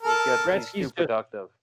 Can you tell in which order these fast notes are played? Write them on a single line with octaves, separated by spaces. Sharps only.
A#4 A4 A5